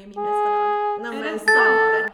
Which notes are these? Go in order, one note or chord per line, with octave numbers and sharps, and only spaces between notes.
G#4
A4 A6